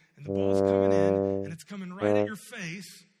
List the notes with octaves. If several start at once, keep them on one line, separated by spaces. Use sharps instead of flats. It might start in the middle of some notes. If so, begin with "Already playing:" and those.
G2
G#2